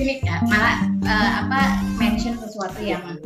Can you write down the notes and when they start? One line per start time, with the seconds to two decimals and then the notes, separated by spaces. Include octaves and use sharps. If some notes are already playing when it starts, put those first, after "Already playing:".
0.23 G2
0.42 A#3
0.62 G2
0.81 G3
1.02 G2
1.21 A#3
1.41 G2
1.61 G3
1.82 G2
2.01 A#3